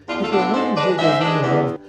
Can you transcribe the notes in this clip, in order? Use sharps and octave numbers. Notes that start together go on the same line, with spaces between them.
E2 D4 F4
F4 A4
B2 B3 D4
F4 A4
G#2 A4 C5
G#3 D4 B4 D5
G#2 C5 E5
G#3 D4
E2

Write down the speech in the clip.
que tornando o dia de alguém melhor,